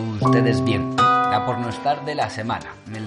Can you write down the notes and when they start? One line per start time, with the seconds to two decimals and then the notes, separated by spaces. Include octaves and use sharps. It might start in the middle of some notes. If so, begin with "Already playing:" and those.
0.21 C3 G4 C#6
0.98 B4 F#5 D#6